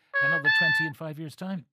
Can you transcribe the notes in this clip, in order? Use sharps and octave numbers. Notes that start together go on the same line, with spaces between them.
C#5
A5